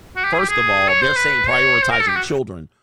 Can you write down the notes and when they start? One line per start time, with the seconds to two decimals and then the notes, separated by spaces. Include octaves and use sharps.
0.16 F#4
0.24 G4
0.33 G#4
0.41 G4
0.49 G#4
0.88 C#5
1.02 C5
1.16 B4
1.49 C#5
1.82 C5
1.91 A#4
2.00 A4
2.08 G4
2.16 F#4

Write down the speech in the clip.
First of all, they're saying prioritizing children.